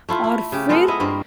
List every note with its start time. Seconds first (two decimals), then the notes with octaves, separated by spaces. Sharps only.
0.09 A3 E4 F4
0.24 E4
0.52 C#3 G4
0.69 G#3 B3 F4 A4
0.88 B3 E4 D#5
1.00 G2 A#3 C4